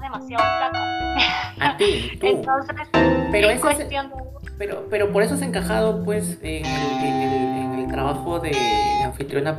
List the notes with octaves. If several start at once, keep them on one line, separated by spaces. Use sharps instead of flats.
E4 F#5 C#6
F#5
D#2 E3 C4 A5 A#5
F3
C3
G#4